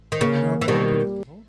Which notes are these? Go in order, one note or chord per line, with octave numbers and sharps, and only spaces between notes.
D#3
C#3 A#3
E3
B2 D#3 G3